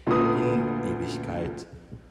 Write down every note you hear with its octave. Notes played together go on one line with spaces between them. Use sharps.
D2 A#2 C#4 F4 B4 D#6